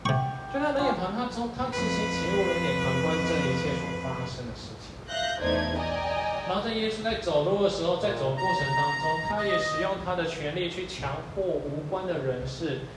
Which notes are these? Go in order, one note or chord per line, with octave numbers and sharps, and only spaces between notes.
C3 G4 C#6
C#4 F4 G4
F2 B4
E5 F5 F#6 G6 A#6
E2 A3 D#4 C5 D5 G#6
D5 D#5 G5 G#5 A#5
A#2
A#5
D#5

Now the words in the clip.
就他冷眼旁，他从他执行其务，冷眼旁观这一切所发生的事情。然后在耶稣在走路的时候，在走的过程当中，他也使用他的权力去强迫无关的人士